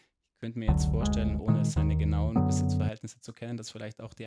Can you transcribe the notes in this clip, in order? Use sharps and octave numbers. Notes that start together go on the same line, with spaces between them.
F1 C#2 D3 F#3
F#1 D2 C#3 G#3
A#2 D#3 G#3
D#2 D#3
F#2 D3 F#3 B3